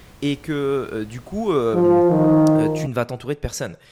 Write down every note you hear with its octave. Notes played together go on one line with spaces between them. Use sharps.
F3
D#3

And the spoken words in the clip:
et que euh, du coup tu ne vas t'entourer de personne.